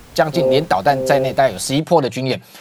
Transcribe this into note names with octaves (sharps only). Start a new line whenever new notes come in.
C3
C3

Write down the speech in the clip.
将近连导弹在内带有十一破的军演。